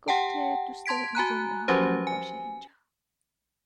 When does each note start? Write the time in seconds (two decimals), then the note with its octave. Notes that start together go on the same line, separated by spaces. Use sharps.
0.08 G4 F#5 G5 A5
0.86 A5 C6 G#6 B6 D7
1.15 F#4 G#5 A#5 F#6
1.68 F3 F#3 C#4 F#4 G4 C5
2.07 G#5